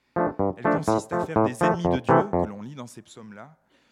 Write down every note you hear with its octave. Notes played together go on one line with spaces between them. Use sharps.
F3 A3 D4
G2
F3 A3 D4
A2
F3 A3
A2
F3 A3
F2
C3 E3 A3
F2